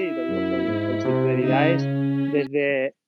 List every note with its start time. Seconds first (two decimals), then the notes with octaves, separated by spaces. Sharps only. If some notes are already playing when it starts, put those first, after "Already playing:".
Already playing: E4
0.29 F#2
0.67 G#2
1.04 C3
1.42 C#3 D#4
1.80 C#4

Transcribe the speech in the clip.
y lo digo con, con sinceridad, es desde,